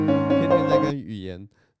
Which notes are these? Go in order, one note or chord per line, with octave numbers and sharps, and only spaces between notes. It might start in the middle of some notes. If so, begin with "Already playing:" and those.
Already playing: G#2 D#3
C#4
C#4
C5
D#3 C5